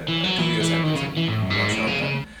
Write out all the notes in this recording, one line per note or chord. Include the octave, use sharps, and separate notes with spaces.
E3
F#3
E3
E3
D#3
C#3
E3
A2
F#2
G#2
A2
C#3
C#3